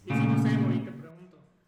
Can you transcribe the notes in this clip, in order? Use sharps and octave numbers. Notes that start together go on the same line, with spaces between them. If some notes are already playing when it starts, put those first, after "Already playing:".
A#2 C#3 A3